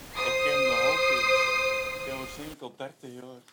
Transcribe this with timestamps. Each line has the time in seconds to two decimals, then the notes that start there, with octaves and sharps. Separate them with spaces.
0.13 C5 D#6 C7